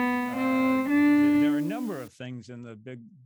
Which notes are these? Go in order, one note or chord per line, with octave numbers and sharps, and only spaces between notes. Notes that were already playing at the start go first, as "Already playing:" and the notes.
Already playing: B3
C4
D4